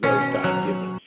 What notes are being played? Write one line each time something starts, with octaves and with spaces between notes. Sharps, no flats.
B2 C#4
F#3